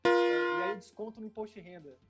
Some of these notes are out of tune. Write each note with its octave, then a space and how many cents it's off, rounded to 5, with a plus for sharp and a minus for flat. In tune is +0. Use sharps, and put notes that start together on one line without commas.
F4 +0 A#4 +40